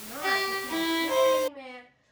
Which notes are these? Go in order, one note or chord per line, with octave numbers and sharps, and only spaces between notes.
G4
E4
C5